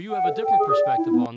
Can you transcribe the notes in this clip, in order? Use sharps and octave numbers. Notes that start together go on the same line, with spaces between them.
F#5
A4
G5
G#4
D5
G5
E4
B3